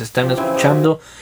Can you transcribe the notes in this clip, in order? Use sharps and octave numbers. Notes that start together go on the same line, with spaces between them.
F3 G4
C#3 E3 C4 E4
G4 D#5
C#3 F#4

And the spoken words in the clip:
están escuchando.